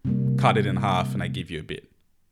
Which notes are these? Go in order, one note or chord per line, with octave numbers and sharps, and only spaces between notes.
C3 G3 A#3